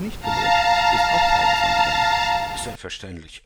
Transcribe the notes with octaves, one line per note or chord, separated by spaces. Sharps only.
F5 A5 A#5